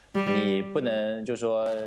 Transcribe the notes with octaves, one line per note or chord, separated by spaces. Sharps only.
G3